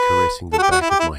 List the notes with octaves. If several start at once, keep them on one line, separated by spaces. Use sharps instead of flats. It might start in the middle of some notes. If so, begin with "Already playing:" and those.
Already playing: B4
A4
F#4
G4
F#4
E4
G4
E4